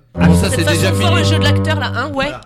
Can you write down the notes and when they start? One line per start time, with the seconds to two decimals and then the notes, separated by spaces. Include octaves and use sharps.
0.15 F2
0.46 G2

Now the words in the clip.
Comment ça, cette c'est façon déjà de voir fini le jeu de l'acteur là hein ouais Voilà.